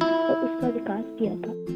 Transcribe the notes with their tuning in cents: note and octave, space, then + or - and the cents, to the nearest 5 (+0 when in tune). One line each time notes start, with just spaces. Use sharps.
E4 -10